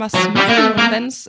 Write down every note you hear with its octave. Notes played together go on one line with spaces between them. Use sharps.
F#3
G3
A#3
A3
A#3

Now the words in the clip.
was zu machen und wenn es